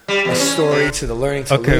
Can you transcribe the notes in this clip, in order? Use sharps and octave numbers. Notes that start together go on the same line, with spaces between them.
G3
E2
C#4
C3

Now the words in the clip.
a story to the Learning to okay.